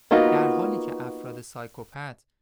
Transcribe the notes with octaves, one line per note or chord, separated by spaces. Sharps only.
A#3 B3 D#4 F4 F#4